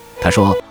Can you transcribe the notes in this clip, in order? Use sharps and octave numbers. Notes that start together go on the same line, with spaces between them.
B4